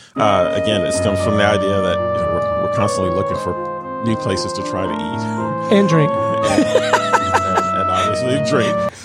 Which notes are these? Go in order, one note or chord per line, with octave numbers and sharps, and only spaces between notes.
C#3 D#5
A#3
F3
F#2
F#3 D5
D#4
A#3
A#2
G#3
D#4
B3 C#5
D#3
G#3 C5
F4
C4 C5
D#3
F3
D4
A3 A#4
A2
E3 C5
C4
A3 C#5
A2
D3 D#5
B3
G3 E5
F#2
F#3
D#4
A#3 D#5
A2
F#3 D5